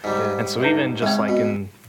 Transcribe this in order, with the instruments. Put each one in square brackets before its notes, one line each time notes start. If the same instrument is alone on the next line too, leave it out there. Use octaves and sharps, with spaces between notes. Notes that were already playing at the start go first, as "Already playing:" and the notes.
[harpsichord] G#2 G3
[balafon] D#4 B4 E5
[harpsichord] C#3 [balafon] G#3 C4
[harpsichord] B2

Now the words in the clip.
Yeah. And so even just like in